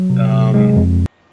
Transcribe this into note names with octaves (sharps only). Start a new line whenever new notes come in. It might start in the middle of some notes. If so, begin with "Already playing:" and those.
Already playing: F#3
C3
C3
G#3
F2